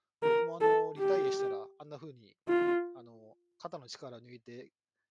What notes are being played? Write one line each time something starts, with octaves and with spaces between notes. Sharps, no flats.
A#4
A4
G4
F4